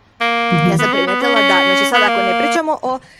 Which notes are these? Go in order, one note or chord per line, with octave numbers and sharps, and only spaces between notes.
A#3
B3
C#4
B3
C#4
C#4
B3
A#3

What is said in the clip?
Ja sam primijetila da, znači sad ako ne pričamo o